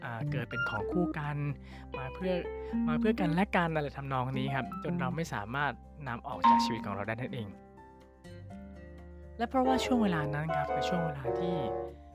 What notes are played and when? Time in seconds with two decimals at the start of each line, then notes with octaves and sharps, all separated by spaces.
0.21 D3
0.51 F6
0.80 A4
0.92 D#4
1.94 B4
2.24 G4
2.45 A4
2.73 A#3
3.18 D4
4.34 G#3
4.48 F5
4.72 E6
4.88 F3
6.44 A#3 A#5 C6
9.65 C3 D#3 A3 E4 A4
9.84 G#2
10.49 E5 F#5 C6
10.69 A3 B3 C5 F#5
11.25 A#2 F#3